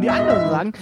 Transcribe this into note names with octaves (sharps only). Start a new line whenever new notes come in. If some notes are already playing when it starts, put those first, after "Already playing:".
Already playing: B2
G#2 E5
D#5
G#2
E5
E3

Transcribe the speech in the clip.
die anderen sagen,